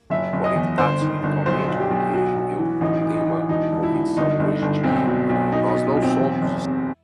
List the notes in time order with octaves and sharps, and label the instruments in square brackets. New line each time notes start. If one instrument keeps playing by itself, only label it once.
[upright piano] F#1 E5
F#1
D#5
E2
G1 C5
D#3
G1
B1 C5
B1
G4
B1
B1 F#4
B1
E3
A1 D#4
E3
D#4
E3
E1 D#4
E1
E4
E1
G1 D#4
G1
G1
B1 C4
B2
B1
B2 D#4
D#4
B2
D#4
B1
C4
E2
F#1
C3